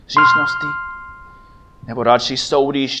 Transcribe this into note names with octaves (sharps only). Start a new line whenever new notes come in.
C6 F6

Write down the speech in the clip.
říšností? Nebo radši soudíš